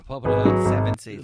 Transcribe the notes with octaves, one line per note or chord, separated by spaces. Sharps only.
G#1 G#4 B4
F#3
G#1